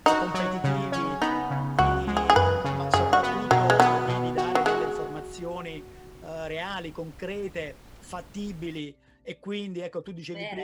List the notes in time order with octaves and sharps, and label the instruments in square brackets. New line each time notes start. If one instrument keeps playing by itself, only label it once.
[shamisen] D#4 [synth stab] F#4
[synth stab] F#3
C#3
C#4
[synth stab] B3 [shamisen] D#4
[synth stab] C#3
[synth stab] C#2 [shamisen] F#4
[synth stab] G#3
[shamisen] G#4
G#4
[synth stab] F#2 [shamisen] B4
[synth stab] C#3
[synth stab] F#2 [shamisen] G#4
[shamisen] F#4
[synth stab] B3
[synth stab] B2 [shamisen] F#3
[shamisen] G#3
[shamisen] F#3 [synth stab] B3
[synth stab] B2
F#4
[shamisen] F#3
[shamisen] G#3 [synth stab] F#4